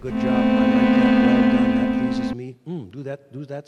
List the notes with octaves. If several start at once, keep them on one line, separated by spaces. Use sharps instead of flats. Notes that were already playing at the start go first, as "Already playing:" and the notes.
A3 B3 C4